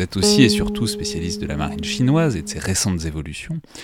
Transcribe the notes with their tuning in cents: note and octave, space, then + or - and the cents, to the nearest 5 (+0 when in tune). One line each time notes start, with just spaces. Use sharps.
G#3 +0 G#4 +0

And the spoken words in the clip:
êtes aussi et surtout spécialiste de la marine chinoise et de ses récentes évolutions,